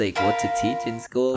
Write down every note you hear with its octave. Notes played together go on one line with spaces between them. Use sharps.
F4 A#4 F5 B5